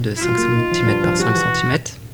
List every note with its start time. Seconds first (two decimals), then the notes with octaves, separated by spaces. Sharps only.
0.17 E4
0.21 F#3 F4
0.38 A#3
0.55 D#4
0.71 F3
0.87 G2
1.03 F3
1.20 G3 F#4
1.35 E3